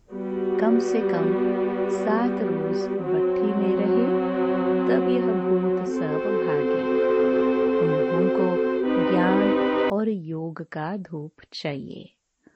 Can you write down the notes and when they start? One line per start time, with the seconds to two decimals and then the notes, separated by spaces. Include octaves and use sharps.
0.11 G3 B3 F#4
3.01 F#3 C4 F#4
5.93 C4 F#4 A4 C5
8.84 C4 D#4 G4 B4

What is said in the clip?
कम से कम सात रोज बट्टी में रहे, तब यह भूत सब भागे। उन्हों को ज्ञान और योग का धूप चाहिए।